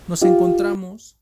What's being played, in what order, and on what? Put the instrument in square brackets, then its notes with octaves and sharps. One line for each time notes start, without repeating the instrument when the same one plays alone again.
[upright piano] F4 G4